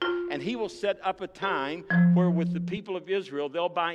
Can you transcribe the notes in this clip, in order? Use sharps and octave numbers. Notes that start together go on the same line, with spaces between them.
F4
G4
F3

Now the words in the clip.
And he will set up a time where, with the people of Israel, they'll buy